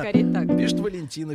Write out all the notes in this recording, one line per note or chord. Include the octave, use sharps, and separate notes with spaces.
F3 B3 D4
F3 B3 D4